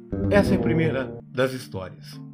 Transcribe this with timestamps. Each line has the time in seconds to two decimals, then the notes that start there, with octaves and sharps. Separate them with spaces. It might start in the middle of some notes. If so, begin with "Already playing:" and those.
0.12 G2
0.24 G2
0.35 E2
0.47 B2
0.58 A#2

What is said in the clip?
Essa é a primeira das histórias.